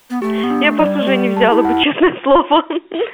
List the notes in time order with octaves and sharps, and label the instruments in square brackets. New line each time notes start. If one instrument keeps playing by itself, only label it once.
[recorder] B3
[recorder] A3 [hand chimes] G4
[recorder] B3
[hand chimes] D4
[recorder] A3
[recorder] F#3 [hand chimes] D5
[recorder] G3
A3
[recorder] G3 [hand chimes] G4
[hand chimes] A5
[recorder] E4
[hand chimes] F#5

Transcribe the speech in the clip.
Я вас уже не взяла бы, честное слово.